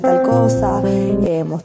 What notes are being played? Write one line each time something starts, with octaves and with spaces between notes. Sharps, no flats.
C4
A#2
A#1
G3
G#3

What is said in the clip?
tal cosa. Hemos